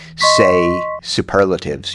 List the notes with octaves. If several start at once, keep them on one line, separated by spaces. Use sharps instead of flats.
D#5 C6 C#6 B6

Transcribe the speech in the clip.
say superlatives.